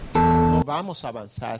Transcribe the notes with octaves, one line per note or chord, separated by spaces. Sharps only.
E2 A4